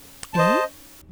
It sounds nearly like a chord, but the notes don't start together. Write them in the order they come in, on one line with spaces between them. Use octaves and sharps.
A5 C5 D#5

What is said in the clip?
哎，